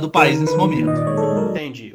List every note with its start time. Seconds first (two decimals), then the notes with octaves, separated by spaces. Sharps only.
0.17 D#3 A#4
0.32 D#3
0.47 D#3 B4
0.62 D#3
0.77 A#2
0.87 D#5
0.93 A#2 D5
1.07 G#3 C#5
1.17 A4
1.23 G#3
1.37 F#3 A#4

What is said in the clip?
do país nesse momento. Entendi.